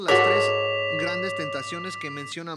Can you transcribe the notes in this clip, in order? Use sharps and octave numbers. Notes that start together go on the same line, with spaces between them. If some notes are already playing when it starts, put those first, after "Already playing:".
G#2 F#4 A4 A#4 C#5 D6 B6 F7